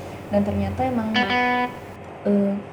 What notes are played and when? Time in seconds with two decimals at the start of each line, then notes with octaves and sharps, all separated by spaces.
1.16 B3
1.23 G3
1.30 B3